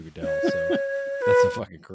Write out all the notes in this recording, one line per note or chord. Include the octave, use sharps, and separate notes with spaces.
C#5
B4